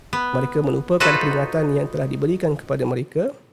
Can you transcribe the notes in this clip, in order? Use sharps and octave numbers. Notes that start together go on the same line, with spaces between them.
B3
D#4 F4 F#4 A4 B4 C5